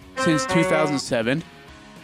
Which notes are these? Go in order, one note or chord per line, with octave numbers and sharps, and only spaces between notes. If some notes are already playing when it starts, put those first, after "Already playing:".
C4
F#3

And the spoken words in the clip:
since 2007?